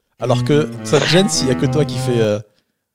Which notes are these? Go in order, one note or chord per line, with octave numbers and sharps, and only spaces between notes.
B2
A#2
A2
D#3
E2 E3
C3
C3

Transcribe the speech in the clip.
Alors que ça te gêne s'il y a que toi qui fais. euh,